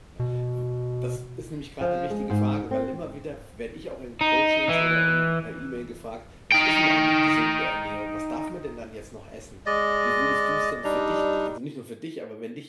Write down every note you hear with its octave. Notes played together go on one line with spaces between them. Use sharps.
B2
F3
G#3
G#2
C4
D#4
E3
D#4 G5
G#3 D5 D#5
G3 D4 D#4